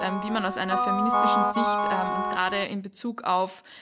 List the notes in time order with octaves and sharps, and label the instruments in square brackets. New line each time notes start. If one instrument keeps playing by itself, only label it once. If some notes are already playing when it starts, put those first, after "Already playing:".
Already playing: [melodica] G#3 C#6
F#4
B3 D#6
G#3 C#6
G#3 C#6
D#6
C#6
F#4
F#4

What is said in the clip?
ähm, wie man aus einer feministischen Sicht ähm, und gerade in Bezug auf